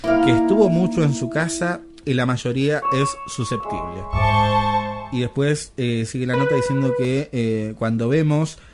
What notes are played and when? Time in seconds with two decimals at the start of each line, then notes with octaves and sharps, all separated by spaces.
0.04 A#3 D#4 E4 F5
2.82 C#5 E6
3.60 G#3 E5 E6
4.13 G#2 C5 E5 A5 C#6 D6
6.33 B4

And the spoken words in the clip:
que estuvo mucho en su casa y la mayoría es susceptible. Y después eh, sigue la nota diciendo que eh, cuando vemos